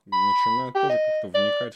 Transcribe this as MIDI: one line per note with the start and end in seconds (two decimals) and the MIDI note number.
0.12 0.66 83
0.75 0.88 67
0.89 1.20 75
1.34 1.63 74